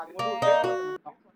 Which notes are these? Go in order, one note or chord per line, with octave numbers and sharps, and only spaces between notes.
A#3
D#4
F#4